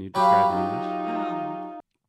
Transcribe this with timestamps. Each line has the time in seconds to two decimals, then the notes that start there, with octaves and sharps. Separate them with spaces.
0.15 F#3 G4 F5 B5
0.53 D#4 F4